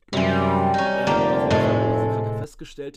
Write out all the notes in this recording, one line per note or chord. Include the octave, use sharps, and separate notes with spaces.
F#2 C3 E3 G3
C#4 D#4
F1 D3 A#3 G4
A2 C3 G#3 A4